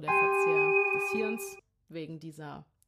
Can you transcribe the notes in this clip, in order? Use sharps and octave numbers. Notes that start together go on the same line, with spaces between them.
G4 G5 G#5 C6 D#7